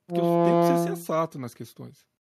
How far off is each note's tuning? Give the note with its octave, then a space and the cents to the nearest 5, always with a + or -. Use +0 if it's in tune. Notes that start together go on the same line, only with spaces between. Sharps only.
F3 -40